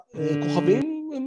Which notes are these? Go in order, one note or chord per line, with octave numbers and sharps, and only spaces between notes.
D3